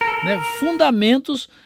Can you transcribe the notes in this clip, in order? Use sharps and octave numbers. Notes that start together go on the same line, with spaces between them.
A#4
A4
A#4